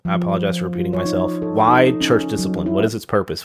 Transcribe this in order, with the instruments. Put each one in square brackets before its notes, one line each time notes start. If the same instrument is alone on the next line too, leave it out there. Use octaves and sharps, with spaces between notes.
[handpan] F3
F4
C#5
D#4
A4
D#4
C#4
F#3
E4